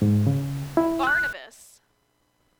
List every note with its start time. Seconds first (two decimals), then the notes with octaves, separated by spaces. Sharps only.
0.02 G#2
0.27 C#3
0.77 E4
1.07 F#6